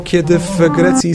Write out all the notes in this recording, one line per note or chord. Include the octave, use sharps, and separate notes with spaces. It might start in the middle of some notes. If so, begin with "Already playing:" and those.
D#3
G3
F3
G3
F3
D4
C4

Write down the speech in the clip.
kiedy w Grecji